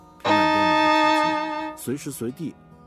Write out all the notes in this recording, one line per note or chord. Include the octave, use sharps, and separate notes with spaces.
D#4 A5